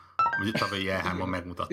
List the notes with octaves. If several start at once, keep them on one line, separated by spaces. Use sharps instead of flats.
E6
A#5
G6